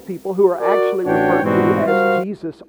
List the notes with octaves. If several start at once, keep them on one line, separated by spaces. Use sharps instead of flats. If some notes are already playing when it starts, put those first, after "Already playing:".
F#4 A#4 D5
A1 D4 F#4 B4 C#5 G5
G#2 B2 E3 G3 C4 F#4
G3 F#4 A#4 C5 F5